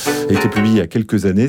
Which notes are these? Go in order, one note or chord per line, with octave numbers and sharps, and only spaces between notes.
B2 D3 A4 B4
C4 C#4 F#4 G#4 A#4 A5
C4 F#4 C#5 G5